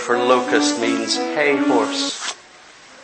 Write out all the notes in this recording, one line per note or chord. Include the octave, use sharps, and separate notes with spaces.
B3 C#4
D4
C#4 E4
B3
C#4 D4